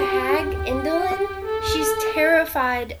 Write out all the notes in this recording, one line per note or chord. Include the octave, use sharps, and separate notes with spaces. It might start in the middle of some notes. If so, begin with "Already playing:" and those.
Already playing: G4
G4
A4